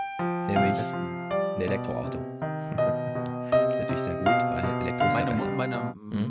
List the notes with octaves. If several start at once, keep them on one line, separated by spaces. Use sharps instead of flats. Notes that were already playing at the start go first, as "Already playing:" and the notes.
Already playing: G5
F3
C3 F5
F3
G3 D5
B2
C3
D#3
B2 D#5
B2
C3 D#5
C3
B2 F5
B2
D3 F5
G3
B2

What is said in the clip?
Nämlich ein Elektroauto. ist natürlich sehr gut, weil Elektro ist meine, ja besser. Meine, mhm.